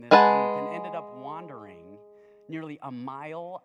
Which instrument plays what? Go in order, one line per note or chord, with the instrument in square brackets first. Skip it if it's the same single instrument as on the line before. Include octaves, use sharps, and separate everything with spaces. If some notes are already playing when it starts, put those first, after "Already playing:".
[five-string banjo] G#3 G#4 B4 F#5 A5